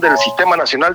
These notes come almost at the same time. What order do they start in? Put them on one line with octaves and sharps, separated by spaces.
A#5 G#5 E5 C#5 C6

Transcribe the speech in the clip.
del Sistema Nacional